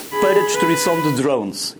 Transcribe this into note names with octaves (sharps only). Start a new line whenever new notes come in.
G#4 B5
B4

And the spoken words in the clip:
para destruição de drones.